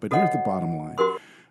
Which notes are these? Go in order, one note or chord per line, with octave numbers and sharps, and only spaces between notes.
F#4 A4 C#5 D#5 F#5
F#4 G4 A#4 C6